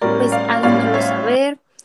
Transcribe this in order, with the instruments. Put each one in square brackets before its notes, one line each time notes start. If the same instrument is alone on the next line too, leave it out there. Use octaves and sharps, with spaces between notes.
[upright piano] A2 G3 C#4 A#4 D5
D5 F5
A2 G3 C#4 D5 F5
C#5 E5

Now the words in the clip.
pues háganoslo saber.